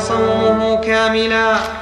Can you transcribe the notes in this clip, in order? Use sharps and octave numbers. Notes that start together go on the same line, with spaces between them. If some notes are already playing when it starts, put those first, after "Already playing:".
Already playing: A2 G3
A4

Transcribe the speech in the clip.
صومه كاملا